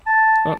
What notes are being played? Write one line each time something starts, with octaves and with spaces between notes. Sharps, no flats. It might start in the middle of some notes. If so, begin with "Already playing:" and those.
A5